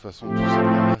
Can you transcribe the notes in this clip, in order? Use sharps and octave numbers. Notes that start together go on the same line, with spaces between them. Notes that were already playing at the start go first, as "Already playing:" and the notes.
A2 F3 A3 C4 G4